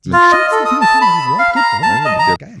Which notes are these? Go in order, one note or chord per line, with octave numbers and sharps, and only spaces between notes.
F4
D#5
A4
D#6
A5
B5
F5
A#5
A5
D#5
A#5